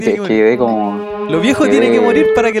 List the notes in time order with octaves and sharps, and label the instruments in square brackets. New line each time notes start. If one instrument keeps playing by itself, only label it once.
[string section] G#3
[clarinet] A4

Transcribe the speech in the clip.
que que morir. como. Lo viejo tiene que morir para que